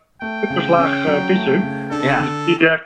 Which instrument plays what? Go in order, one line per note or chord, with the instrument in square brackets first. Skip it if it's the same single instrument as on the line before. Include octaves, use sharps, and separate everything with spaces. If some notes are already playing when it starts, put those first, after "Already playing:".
[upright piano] A3 [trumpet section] G5
[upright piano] C#3
C#4
F#3
A3
C#3
[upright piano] D4 [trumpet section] A4
[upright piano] D3